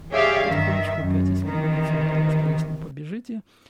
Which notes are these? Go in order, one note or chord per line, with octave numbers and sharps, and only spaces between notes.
G4 G#4 C#5 D5 E5 F5
G2 D#3 E5
F#2
C3 D#3 E3